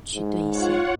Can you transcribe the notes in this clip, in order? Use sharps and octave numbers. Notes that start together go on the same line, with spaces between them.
G#2
F4 C#5 F#5